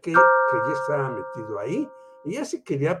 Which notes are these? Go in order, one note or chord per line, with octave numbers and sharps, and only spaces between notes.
C5 A#5 D6 F6 G6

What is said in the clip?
que, que ya estaba metido ahí. Ella se quería